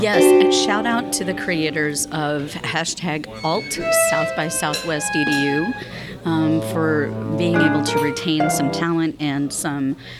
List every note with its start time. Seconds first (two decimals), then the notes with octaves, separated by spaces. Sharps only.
0.13 D4 F#4 G4 C5 G5
3.35 C#7
3.81 E5
4.26 C5
4.98 G#5
6.24 A2
7.54 D4 G#4
7.88 A#4
8.40 G2 E3 F5